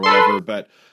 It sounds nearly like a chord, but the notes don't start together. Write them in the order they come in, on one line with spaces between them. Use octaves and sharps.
C6 A4 B5 B4